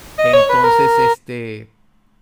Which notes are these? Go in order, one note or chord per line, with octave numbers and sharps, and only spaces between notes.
D#5
C#5
B4
A#4